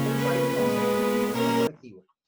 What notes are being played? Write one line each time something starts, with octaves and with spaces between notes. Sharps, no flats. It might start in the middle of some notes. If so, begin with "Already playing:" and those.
Already playing: C#3 F3 A#3 C#4
B4
A#2 G#3 B3
B2 A#3 C#4 A#4